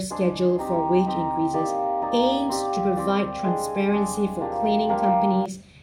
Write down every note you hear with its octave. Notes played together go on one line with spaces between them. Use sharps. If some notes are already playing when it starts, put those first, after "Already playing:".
G#3 D4 G#4 C5
C4 D#4 G4
C4 D#4 G4
A#3 D#4 G4 D5
A#3 D#4 G4 D5
C4 G4 D5
C4 G4 D5
G#3 D4 G#4
G#3 D4 G#4
F3 A#3 D4 G4
F3 A#3 D4 G4